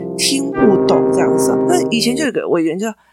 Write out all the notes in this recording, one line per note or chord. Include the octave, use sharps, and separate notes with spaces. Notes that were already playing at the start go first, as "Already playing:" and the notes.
Already playing: C2 C3 F3
C#2 C3 D#3 G4
G#4
A#4
D#2 D#3